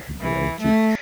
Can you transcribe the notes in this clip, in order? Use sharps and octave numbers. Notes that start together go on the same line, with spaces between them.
E3
A3